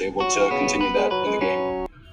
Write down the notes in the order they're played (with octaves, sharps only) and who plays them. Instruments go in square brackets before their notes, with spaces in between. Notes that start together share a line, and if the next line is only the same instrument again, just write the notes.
[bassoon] F#3 [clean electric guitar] F#4
[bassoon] E3
[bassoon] C#3 [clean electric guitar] B3
[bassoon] C#3
[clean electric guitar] B4
[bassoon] G#3
[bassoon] F#3 [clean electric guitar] B4
[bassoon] G#3
[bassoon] F#3 [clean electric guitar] C#4